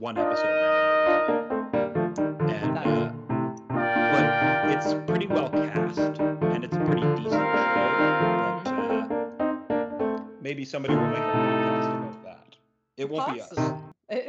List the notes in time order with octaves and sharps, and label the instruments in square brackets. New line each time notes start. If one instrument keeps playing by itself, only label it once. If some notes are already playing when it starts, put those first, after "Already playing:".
[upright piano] D4 F4 [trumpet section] D#4 A#4 D#5
[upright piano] D4 F4
A#3 D4
A3 C4
G3 A#3
F3 A3
D#3 G3
D3 F3
C3 D#3
A#2 D3
A2 C3
C3
[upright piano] A#2 [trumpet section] F4 A#4 D5 G5
[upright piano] A#2
D#3
A#2 D3
C3 D#3
D#3 G3
D#3 G3
F3 A3
D#3 G3
D#3 G3
F3 A3
D#3 G3
D#3 G3
F3 A3
F3
D#3
D3 F3
D3 F3
A3
[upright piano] D#3 G3 [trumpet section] C4 F4 A#4 F5
[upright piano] G3 A#3
G3 A#3
D#3 G3
F3 A3
C4
A#3
A3 C4
A#3 D4
C4 D#4
A#3 D4
D4
A3 C4
[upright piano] A#2 D3 [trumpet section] A3 D#4 A4
[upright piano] A2 C3
C3 D#3